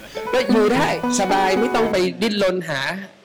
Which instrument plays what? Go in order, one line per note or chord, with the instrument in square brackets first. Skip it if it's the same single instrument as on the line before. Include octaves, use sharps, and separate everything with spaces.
[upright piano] A4
B4
C#5
[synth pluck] B3 [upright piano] D5
[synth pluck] E3 [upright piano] B4
[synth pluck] B3 [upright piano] B4
[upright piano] F#4
[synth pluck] D4 [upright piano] G#4
[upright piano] G#4
[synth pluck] B3 [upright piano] F#4
[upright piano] A4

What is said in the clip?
ก็อยู่ได้สบายไม่ต้องไปดิ้นรนหา